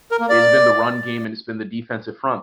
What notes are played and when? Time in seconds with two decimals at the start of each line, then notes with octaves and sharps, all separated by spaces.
0.11 A#4
0.20 A#3
0.29 D5